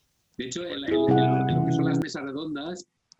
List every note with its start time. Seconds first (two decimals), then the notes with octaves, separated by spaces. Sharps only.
0.88 E4 G#4
1.08 C3 G3 E4 G#4 F#5
1.49 C#3 E3